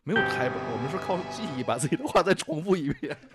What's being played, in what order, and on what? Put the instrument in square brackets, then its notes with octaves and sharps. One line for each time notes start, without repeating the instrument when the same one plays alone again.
[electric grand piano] G1 B2 C4 [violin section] B3 E5 G#5 [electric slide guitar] G4 [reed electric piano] G6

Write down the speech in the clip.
没有台本儿，我们是靠记忆把自己的话再重复一遍。